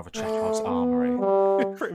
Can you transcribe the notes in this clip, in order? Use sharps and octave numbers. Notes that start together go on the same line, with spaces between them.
A3
B3
G3